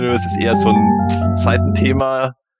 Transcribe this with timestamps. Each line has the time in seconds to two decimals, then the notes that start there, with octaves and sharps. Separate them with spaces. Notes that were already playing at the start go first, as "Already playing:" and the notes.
Already playing: F3
0.08 F#2 G5
0.31 G3
0.53 G3 G#5
0.76 A#3 A5
0.99 F#2 F5
1.22 F#2 E5
1.45 F#2
1.67 G#3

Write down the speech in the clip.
Universe ist eher so ein Seitenthema.